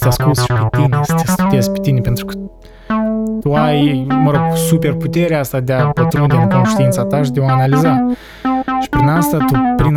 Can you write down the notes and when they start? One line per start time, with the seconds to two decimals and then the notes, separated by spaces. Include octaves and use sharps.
0.02 B2
0.20 C3
0.38 B2
0.50 B2
0.56 A2
0.74 B2
0.92 D3
1.09 E3
1.28 F#3
1.39 F#3
1.46 G3
2.90 A3
3.56 A3
3.62 B3
3.81 D4
3.87 C4
4.10 C4
4.34 E3
5.79 D3
5.97 E3
6.16 D3
6.30 D3
6.34 E3
6.44 G3
6.51 F#3
6.65 A3
6.76 G3
6.92 F#3
6.99 G3
7.19 C4
7.24 B3
7.49 C4
7.72 C4
7.85 C4
7.97 B3
8.45 C4
8.68 C4
8.93 D4
9.16 D4
9.40 C4
9.54 C4
9.64 B3
9.79 B2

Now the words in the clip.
te asculți și pe tine, să te studiezi pe tine, pentru că tu ai, mă rog, super puterea asta de a pătrunde în conștiința ta și de a o analiza. Și prin asta, tu, prin